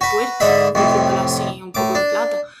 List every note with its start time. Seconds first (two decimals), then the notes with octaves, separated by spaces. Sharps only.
0.01 F#4 B4
0.40 G#2 D3 D#5 E5 B5
0.75 F2 A2 C3
1.75 A2 D6
1.95 D4